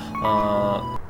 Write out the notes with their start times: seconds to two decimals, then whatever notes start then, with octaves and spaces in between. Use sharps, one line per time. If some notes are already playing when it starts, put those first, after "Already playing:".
Already playing: A2 E3 B3 D4 G#5
0.15 C#6
0.24 E4 B5
0.54 B2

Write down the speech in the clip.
а,